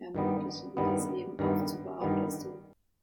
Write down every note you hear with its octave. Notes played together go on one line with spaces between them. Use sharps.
G2 D#3 G3 B3
G2 D#3 G3 B3
G2 D#3 G3 B3
G2 D#3 G3 B3